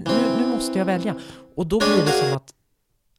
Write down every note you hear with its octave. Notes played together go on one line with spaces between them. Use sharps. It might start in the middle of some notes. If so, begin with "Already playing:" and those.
E3 C4
G3 G#3 D4 G#4 C#5 D#5
F#4 G#4 A#4 F5 F#5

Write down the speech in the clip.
nu, nu måste jag välja. Och då blir det som att,